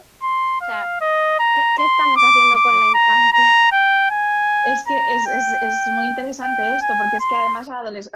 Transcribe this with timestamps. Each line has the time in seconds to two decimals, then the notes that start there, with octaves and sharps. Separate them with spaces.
0.22 C6
0.61 F5
1.01 D#5
1.39 A#5
1.78 C6
2.17 D6
2.55 D6
2.94 A#5
3.33 A#5
3.72 G5
4.10 G#5
4.87 A#5
5.27 G5
6.43 G5
6.81 G#5
7.20 C6